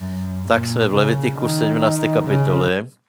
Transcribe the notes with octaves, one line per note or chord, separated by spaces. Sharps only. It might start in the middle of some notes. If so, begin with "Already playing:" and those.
Already playing: F#2
A#2
C#3
D#3
C#3